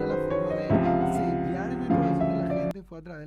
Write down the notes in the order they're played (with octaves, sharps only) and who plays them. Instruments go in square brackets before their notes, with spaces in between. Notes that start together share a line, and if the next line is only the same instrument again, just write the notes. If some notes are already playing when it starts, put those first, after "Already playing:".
Already playing: [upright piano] F#2 D#3 F#4 G#4 B4
C5
C#5
D#5
C#2 C3 F3 E5
F5
F#5
F5
D2 C#3 F3 F5
E5
D5